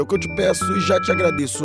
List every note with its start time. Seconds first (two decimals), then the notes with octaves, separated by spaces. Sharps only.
0.15 E2 D7
0.38 G#6
0.61 F#2 E6
0.84 E6
1.08 F#2 D7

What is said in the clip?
É o que eu te peço e já te agradeço.